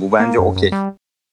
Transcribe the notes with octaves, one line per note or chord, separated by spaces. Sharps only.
A#3
F#2
F#2
G3